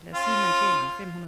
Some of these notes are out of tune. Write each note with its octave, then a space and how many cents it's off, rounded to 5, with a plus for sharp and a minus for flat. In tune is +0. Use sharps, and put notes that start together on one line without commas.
C#4 -45 F4 +0